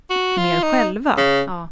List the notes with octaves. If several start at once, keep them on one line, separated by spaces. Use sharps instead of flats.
F#4
F4
D#4
C#3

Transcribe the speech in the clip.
mer själva. Ja.